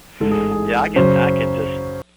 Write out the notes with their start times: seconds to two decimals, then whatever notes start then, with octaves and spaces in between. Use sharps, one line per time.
0.20 A1 G#2 E3 G#3 A4
0.31 G#4
0.51 G#4
0.96 F#2 C#3 F#3 C#4 C5